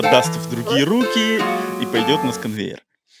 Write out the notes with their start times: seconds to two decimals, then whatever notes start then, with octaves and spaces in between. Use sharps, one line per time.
0.03 A4 C5 F5 G5 A5
0.24 E3
1.01 F4 A4 C5
1.39 F#3 G#3 A#3 F4 F#4 G#4
1.94 F#2 A#3 F#4 A4 A5